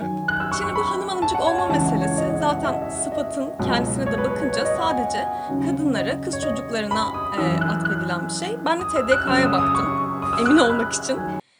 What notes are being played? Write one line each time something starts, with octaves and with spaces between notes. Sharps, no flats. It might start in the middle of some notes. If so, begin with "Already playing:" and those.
Already playing: F#2 D#3 F#3 G#5
F#6
E6
C#6
C#6
B5
A5
F#5
C#5
A5
C#2 C#3 E3 A5
F#5
C#5
D#5
D#5
E5
F#5
E5
D#5
E5
D#5
C#2 B2 F#3
C#5
B4
B4
C#5
C#5
D#5
F#5
G#5
D#2 C#3 F#3
D#5
C#5
D#5
B5
D#6
F#2 E3 E6
F#6
F#6
D#6
E6
F#6
F#2 C#3 F#3 E6
D#6
D#6
C#6
D#6
E6
F#6
F#6
B5
D#3 F#3 G#5